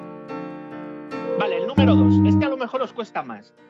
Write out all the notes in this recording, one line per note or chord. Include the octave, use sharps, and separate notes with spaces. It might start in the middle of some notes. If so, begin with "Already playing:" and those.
A#4 C5
G2 D#4